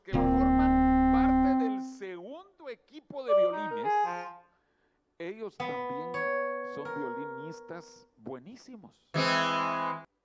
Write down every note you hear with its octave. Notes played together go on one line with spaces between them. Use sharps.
D1 A#2 A#3 C4
D5
D#4
A#4
G#4
F3
B3
C#5
A#4
E3 G#3 C4